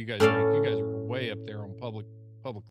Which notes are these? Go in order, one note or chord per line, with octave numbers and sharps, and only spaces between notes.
A2 C#4 A4 D5 F5